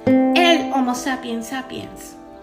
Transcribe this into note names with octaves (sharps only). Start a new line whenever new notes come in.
C4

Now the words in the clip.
El Homo sapiens sapiens.